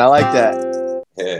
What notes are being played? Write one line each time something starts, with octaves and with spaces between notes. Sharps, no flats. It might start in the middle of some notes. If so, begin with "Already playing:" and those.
C4 F4 G4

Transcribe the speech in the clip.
I like that. Yeah.